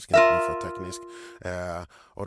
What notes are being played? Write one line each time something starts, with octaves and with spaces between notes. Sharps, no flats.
F4 A#4 E5